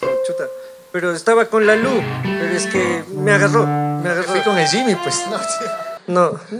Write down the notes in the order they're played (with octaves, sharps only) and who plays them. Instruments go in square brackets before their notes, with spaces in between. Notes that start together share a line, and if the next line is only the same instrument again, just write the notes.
[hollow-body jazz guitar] C5
[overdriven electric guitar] E4 F4
[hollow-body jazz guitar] G#3 [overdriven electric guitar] A#3 G5
[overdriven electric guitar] G#2 C3
[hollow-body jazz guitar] G3 [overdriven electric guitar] A3
[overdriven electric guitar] G#2 [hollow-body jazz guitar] B3 C#5
[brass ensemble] D3
[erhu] G5
F4
E5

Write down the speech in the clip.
como chuta. Pero estaba con la Lu, pero es que me agarró. Me agarró. Fui con el Jimmy, pues. No, no,